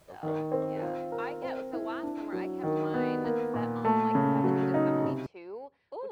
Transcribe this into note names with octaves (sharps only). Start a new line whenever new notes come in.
D#3
C4
F4
A#4
C4
E4
D4
F#3
D#3
B3
A#3
A#2
A3
C#3
F#3
D#4
C3